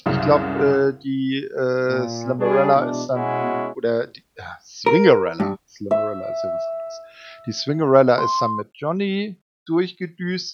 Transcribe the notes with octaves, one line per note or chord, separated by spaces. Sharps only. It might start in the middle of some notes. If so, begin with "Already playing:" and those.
C2 F#2 C#3
A#2
G3 D4 G#4
B2 E3 G#3 D4
B2 G#3 C#4 E4 F#4
A#4
G2
E5
C6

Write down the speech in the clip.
Ich glaube, äh, die äh, Slammerella ist dann, oder die äh, Swingerella. Slammerella ist ja was anderes. Die Swingerella ist dann mit Johnny durchgedüst.